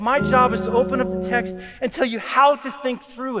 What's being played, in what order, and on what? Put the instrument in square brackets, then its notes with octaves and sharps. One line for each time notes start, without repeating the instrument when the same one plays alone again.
[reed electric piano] D#2 G#3 F6 [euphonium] F#3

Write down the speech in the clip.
My job is to open up the text and tell you how to think through